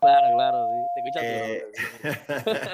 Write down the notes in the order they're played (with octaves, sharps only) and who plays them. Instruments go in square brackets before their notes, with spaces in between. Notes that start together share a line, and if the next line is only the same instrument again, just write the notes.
[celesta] F5